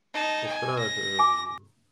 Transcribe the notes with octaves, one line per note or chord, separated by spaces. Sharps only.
D#4 A5
G#5
A#6
G#5 D6